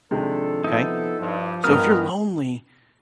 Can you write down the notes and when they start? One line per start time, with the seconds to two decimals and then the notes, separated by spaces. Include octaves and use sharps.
0.11 C3 D#3 F3 G#3 D4 A4
0.64 F3 B3 D#4 E4 A4
1.19 G2 F3
1.64 G2 G#3 B3 F4 A#4 D#6 F6